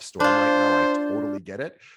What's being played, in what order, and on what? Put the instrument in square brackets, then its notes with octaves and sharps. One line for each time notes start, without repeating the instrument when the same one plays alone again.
[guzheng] D4 F4 [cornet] C5